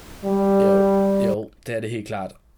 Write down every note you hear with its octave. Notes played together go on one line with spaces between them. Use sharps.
G3